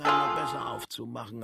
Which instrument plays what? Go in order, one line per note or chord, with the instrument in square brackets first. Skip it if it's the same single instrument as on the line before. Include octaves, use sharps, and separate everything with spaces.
[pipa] F4 G#4 A4